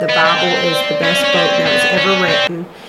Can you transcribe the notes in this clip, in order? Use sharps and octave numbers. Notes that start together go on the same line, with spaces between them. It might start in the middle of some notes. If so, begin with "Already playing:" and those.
Already playing: D#5
B3
C4
D5
C#4 D5
C#4
C4
B3
C#4
C4 D5